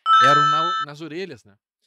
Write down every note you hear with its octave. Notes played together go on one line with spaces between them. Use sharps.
E6
G6
A6